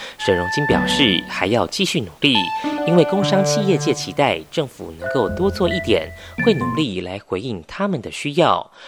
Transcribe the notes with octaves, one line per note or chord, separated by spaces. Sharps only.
A5
D2 F#3 B3
A5
A5
D4 D#4
D5 F#5
D3
C5 E5 F#6
E1 F2 G#3
E5 B6
C#3 F3 A#3 A6 D7
B2 A#3 B3 C6